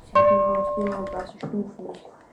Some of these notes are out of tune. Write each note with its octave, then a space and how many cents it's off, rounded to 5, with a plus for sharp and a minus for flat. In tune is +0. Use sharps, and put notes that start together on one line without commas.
D5 +0 C6 +40